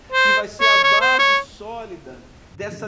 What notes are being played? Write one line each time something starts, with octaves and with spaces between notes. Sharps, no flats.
C5
C#5
C#5
C5
C#5